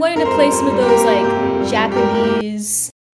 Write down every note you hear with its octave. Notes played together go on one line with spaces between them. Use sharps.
F2 A#4
C5
G3 A#4
F2
G3
G4
A#3 A#4
A#3 G4
C3 G4
F2
G3
G2
G4
G3 A#4
G4
A#3 A#4
G4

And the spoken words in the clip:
wanting to play some of those like Japanese